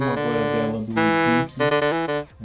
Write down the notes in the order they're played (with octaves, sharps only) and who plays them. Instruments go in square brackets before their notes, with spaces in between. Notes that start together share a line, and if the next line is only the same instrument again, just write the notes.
[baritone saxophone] C#3
D3
E3
D3
D3
D3
E3
D3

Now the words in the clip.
uma agora dela do A-Pink, uh,